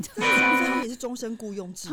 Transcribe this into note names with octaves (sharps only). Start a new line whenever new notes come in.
B3 C4 F#4 B4 C#5 D5